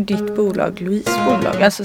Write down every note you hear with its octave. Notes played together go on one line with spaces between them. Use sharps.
G#3
A#3 F4
G#3
F#3
F3
F#3